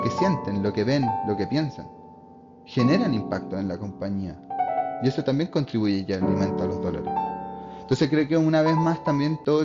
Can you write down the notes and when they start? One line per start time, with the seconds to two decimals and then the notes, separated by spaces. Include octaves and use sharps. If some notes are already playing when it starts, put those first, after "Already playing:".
Already playing: F#1 E2 B2 F#3 D5 C#6
0.18 A5
0.23 B5
1.03 G5
1.07 A5
2.79 C#2 B2 F#3 C#6
4.50 G5
4.59 F#5
4.67 E5
4.77 F#5
6.21 D2 D3 F#3
7.07 G5
7.16 A5
7.26 G5
8.66 B5
8.77 A5
9.06 B5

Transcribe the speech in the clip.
que sienten, lo que ven, lo que piensan, generan impacto en la compañía. Y eso también contribuye y alimenta los dolores. Entonces creo que una vez más también todo